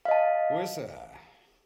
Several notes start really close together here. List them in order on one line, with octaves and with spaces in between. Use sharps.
F5 D#5 A5